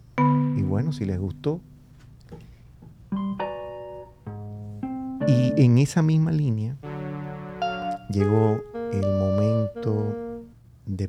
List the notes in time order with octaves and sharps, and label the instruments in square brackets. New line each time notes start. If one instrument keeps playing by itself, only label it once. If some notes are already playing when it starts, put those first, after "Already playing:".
[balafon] D3 [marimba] B3
[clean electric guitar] G3 C6
F#4 B4 D5 G#5 A#5
G#2
C4
D2 C3 A3 D4 D5
[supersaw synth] D3 F#3
[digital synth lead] F5
[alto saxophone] G#4
A#3
D5
A#3